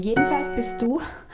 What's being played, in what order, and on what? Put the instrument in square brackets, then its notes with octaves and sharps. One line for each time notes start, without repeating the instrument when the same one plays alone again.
[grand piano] F#3 F#5 F#6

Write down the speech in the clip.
Jedenfalls bist du